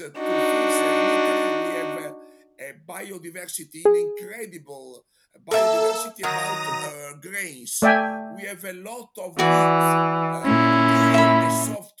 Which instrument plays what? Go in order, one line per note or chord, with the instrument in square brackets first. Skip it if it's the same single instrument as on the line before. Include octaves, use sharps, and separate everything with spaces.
[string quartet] D4 D#4 F#4
[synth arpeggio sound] G#4
[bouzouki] A#3 E5 [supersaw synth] A4 E6
[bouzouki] D#3 F#3 [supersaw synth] A#5 D#6 A#6
[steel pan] A3 D5 E5 G5 G#5
[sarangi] E3 [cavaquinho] F#4 D5
[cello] A#2 C#4 [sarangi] E4
[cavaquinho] E5 B5